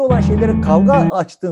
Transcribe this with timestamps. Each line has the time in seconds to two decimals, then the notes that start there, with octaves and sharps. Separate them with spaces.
0.10 E1 E2 D3 G3
0.37 A3
0.66 G3
0.93 E3